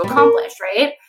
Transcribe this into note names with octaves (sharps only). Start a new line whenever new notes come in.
G3
C4
A#4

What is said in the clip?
accomplish, right?